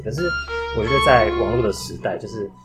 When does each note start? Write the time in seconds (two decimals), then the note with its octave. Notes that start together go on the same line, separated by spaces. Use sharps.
0.19 F6
0.50 A#4
0.85 A4 C#6
1.18 F4